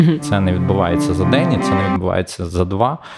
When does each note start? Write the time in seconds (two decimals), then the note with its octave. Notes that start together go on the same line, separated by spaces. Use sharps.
0.19 D3
0.53 C3 F3
0.88 D3
1.21 C3 F3
1.57 G3 C4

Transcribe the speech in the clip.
Це не відбувається за день, і це не відбувається за два.